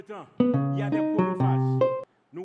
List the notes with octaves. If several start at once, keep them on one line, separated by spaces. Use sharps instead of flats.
B3
C#3
D#4
F#3
C3
C5